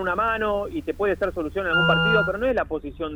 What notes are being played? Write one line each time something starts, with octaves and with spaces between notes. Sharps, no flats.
E3 F6